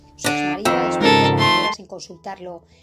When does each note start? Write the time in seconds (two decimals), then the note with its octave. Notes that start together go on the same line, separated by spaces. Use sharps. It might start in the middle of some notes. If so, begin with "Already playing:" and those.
0.24 D3 D4
0.65 F2 D#3 G5 E6
1.01 G#2 C#3 A4 A#4
1.37 A3 C6